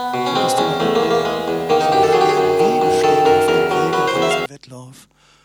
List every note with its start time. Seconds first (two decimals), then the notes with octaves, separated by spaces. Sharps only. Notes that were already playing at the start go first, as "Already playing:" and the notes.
Already playing: B3
0.14 B2
0.26 C#4
0.35 G#3 C4
0.58 E2 C#4
0.80 E2 A3
0.95 A#3
1.02 E2
1.11 A#3
1.25 G#3
1.48 E2
1.69 D#3 A#3
1.81 D#4
1.92 F#2 G4
2.03 A4
2.12 F#3 G#4
2.21 G4
2.29 G#4
2.37 F#2
2.59 D#3
2.82 F#2
3.04 D#3 A4
3.25 F#2 A#4
3.48 E2 A#4
3.71 F#3
3.93 F#3 B4
4.08 C5
4.16 E2
4.22 E5
4.31 F5